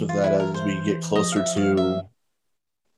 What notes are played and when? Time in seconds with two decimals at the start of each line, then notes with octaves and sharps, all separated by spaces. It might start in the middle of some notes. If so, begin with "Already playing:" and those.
Already playing: E3
0.09 F4
0.24 E4
0.40 A#4
0.54 C5
1.16 F3 D#5
1.32 F5
1.36 E5
1.57 F5
1.77 E5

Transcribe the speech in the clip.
of that as we get closer to